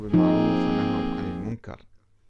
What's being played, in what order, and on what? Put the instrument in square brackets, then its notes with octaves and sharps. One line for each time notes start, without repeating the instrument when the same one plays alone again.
[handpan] F3 D#4 [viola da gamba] A#3 C4 G#4